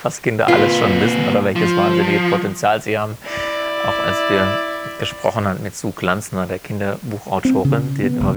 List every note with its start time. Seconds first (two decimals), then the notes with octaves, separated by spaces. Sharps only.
0.48 A#2 F4 B4
1.56 F3
3.27 E4 D5 E5
7.45 C4
7.64 C#3
8.03 B3
8.20 F1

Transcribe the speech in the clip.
was Kinder alles schon wissen oder welches wahnsinnige Potenzial sie haben. Auch als wir gesprochen haben mit Sue Glanzner, der Kinderbuchautorin, die immer